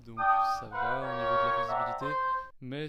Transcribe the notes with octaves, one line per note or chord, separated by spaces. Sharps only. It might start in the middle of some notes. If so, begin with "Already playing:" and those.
D4 G5 D#6
B4 C5 F5 F#5
F4 G4 A#4 C#5
C4 D4 D5 E5 F#5 A#5
C5